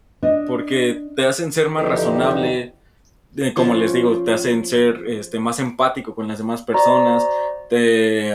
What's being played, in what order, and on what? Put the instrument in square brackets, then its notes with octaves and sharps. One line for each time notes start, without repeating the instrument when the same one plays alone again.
[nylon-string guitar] D4 D#5
[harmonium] F2 D3 E3 D#4 G4
[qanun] F3 C#4 F4
[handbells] F#4 C5 D5 A#5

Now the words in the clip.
Porque te hacen ser más razonable, de- como les digo, te hacen ser este, más empático con las demás personas, te